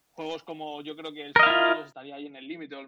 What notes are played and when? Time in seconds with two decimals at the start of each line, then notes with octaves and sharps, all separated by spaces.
1.36 A#4
1.39 D#5
1.43 F5
1.46 E4
1.50 F4